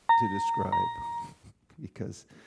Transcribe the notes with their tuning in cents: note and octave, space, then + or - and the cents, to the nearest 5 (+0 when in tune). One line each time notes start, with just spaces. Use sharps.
A#5 -20
A#5 +10